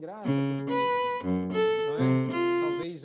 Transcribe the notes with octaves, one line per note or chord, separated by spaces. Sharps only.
C#3
B4
F#2
A4
C3
F4